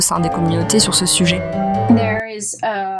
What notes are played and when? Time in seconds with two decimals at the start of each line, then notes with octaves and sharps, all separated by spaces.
0.16 F2
0.32 D4
0.48 A2
0.61 C#3
0.79 D#3
1.18 F#2
1.30 E3
1.52 G3
1.74 A2
1.89 G#2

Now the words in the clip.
sein des communautés sur ce sujet?